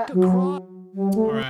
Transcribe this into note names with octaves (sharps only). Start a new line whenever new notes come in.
F#3
G3
A3